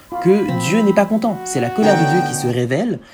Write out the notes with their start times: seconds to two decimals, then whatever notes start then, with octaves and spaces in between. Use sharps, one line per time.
0.12 F4 B5
0.48 F3 C4
1.22 F#4
1.82 D3 A3 B3 C#4 D#4 G5